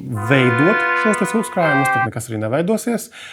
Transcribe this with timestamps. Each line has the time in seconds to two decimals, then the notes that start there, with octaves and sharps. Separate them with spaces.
0.16 B3 F4
1.61 G4 C5